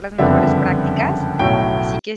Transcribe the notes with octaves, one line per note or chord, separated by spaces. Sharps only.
F#1 F2 D3 G3 B3 E5
B1 A2 F#3 A3 G5